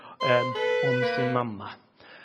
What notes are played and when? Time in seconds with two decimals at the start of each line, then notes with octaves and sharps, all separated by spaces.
0.21 C5
0.55 A4 B4
1.02 A#3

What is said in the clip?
eh, om sin mamma.